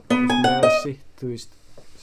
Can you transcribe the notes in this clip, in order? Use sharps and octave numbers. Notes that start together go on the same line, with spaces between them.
B3
G#5
F#5
D#5